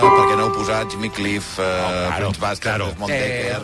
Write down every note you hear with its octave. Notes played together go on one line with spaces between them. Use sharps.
G4 B5 C6 D6